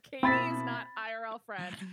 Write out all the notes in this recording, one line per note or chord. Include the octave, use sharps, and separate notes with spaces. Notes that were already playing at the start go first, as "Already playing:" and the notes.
B2 A#3 C4 E4 B5 A6 B6